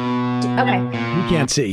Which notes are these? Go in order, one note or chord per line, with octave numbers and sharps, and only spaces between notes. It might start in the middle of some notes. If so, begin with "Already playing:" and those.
Already playing: B2
A#2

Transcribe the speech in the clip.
okay. he can't see.